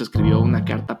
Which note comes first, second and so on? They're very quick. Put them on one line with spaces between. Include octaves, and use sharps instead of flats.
G#2 D#3 F3